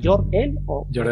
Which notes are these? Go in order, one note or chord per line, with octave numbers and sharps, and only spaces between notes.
G1 F#2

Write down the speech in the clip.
¿Jor-El? O-